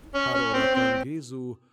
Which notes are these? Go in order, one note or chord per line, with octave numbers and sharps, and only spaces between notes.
C#4
C#4
C4
C4